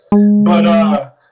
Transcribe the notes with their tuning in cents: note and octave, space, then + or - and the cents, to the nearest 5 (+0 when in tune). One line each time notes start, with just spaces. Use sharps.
G#3 -5